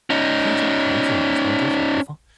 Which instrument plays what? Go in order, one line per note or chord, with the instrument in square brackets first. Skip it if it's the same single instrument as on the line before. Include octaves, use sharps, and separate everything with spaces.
[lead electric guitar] C#4 D#4